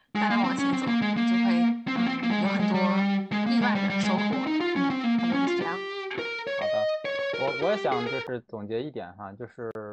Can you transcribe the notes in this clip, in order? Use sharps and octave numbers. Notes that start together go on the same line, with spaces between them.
G#3
A#3
C4
C#4
C4
A#3
G#3
A#3
C4
A#3
C4
A#3
G#3
G3
G#3
G3
G#3
A#3
G#3
G3
G3
G#3
G#3
C4
D#4
F4
C#4
C4
A#3
A#3
C#4
F4
G4
A#4
C#5
D#5
C#5
C#5
A#4
A#4
G4
G#4
A#4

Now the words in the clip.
大胆往前走，就会嗯有很多意外的收获，嗯，差不多就是这样。好的，我我也想就是总结一点哈，就是